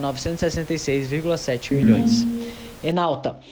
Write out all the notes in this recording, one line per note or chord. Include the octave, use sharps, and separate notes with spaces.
C#3
A2
A#3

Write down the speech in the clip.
966,7 milhões. Enalta.